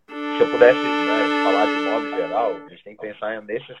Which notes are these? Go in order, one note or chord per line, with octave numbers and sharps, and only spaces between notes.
D4 A4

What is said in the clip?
se eu pudesse né, falar de um modo geral, a gente tem que pensar nessas